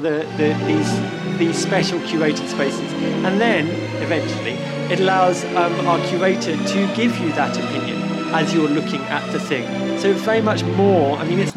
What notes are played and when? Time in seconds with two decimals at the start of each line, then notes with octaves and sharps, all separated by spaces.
0.13 A#2 F#3 A3 D4 G4 G5
0.55 F#4 F#5
0.97 C#3 E3 G3 F#4 F#5
1.39 G4 G5
1.81 F3 A3 C4 F4 C5 C6
2.23 C#5 C#6
2.66 D#3 G3 A#3 C#4 E4 C5 C6
3.49 A2 F#3 B3 D#4 C5 C6
3.91 C#5 C#6
4.34 D3 F3 A#3 C#4
4.75 D5 D6
5.18 D3 F3 A3 C#4 F4 D5 D6
5.60 C#5 C#6
6.02 B2 G3 A#3 D4 D5 D6
6.43 D#5 D#6
6.86 A#2 F#3 B3 D#4 E5 E6
7.28 D#5 D#6
7.70 E3 G3 B3 D#4 E5 E6
8.12 D#5 D#6
8.54 B2 F#3 A3 E5 E6
8.96 D#5 D#6
9.38 B2 G3 C4 E4 D5 D6
10.22 A2 F3 A3 C4
11.06 D3 G3 A#3 D4 F4 C#5 C#6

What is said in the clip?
the, the these these special curated spaces. And then eventually it allows um, our curator to give you that opinion as you're looking at the thing. So it's very much more i mean it's